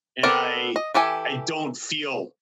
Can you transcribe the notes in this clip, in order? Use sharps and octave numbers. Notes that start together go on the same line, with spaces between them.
B3 C4 A4 A#4 D5
D#5
E3 G4 A4 G#5